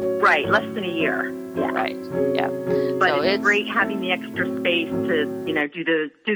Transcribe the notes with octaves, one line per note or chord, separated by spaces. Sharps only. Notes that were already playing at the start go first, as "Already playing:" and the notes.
Already playing: A2 F#3 C#4 F#4 C#5
A2 F#3 C#4 F#4 C#5
F#3 C4 E4 C5
F#3 C4 E4 C5
C3 F#3 C#4 G#4
C3 F#3 C#4 G#4
A3 C4 E4
A3 C4 E4
A2 F#3 C4
A2 F#3 C4
F#4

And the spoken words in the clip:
right, less than a year. Yeah. Right. Yeah. But so it's, it's great having the extra space to, you know, do the do